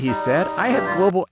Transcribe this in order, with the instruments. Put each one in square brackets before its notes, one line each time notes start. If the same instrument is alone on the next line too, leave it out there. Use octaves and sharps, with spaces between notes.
[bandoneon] G3 D#4
G3
G3
C3
G2 G4
G3 F4